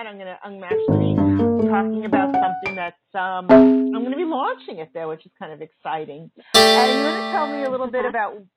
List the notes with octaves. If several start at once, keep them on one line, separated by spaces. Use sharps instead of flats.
A4
G#1
G2
A#3
A3
C#4
F#5
D7
C4 G#4 E5
A3 G4 D5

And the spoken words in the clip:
at. I'm gonna I'm actually talking about something that's um I'm gonna be launching it there, which is kind of exciting. And you want to tell me a little bit Mhm. about